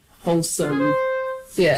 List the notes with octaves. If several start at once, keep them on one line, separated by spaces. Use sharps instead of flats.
F4
G#4
C5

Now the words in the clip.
wholesome Yeah.